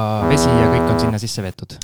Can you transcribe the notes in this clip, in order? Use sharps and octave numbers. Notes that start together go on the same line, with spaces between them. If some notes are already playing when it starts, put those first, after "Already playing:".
E2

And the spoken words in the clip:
vesi ja kõik on sinna sisse veetud?